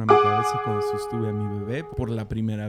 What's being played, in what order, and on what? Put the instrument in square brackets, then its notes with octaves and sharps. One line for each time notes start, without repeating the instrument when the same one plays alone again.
[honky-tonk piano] G#4 F#5 D6